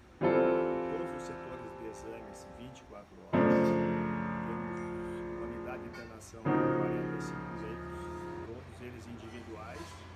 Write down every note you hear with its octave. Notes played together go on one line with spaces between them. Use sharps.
E3 G3 C4 F4 A4
F#2 C#3 F3 A3 D4
C#3 F3 A#3 D#4 F#4